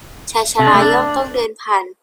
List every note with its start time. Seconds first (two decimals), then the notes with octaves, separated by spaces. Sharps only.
0.59 C3
0.67 D4
0.74 A3
0.82 D4